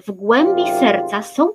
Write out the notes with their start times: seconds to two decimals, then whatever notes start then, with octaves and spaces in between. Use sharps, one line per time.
0.38 G#1 F#2 C3 F4 G4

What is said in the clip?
w głębi serca są